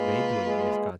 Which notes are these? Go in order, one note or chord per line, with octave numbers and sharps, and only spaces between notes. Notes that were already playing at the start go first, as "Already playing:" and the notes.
Already playing: G#3 A#3 F4 B4
G#3